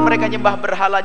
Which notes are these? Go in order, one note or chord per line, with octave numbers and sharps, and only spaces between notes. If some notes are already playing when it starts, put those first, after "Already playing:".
Already playing: B2 A3 D#4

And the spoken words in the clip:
mereka nyembah berhala